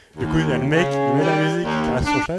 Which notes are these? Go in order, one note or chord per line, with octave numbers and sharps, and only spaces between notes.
D#2
C#3
G3
D#2
D4